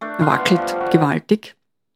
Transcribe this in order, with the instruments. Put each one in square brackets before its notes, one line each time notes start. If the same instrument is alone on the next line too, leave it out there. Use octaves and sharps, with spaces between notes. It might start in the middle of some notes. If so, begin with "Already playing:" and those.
[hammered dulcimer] A3 D4
F5 C6
B3 F4
F3 G3
F#4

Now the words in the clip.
wackelt gewaltig